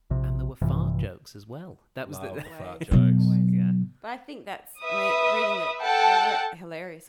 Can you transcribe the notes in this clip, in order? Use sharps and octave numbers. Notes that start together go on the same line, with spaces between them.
A#1 C3
A#1 G2 C3 E3
B2 F#3
B4 E5 D#6
A4 F#5 G5 A5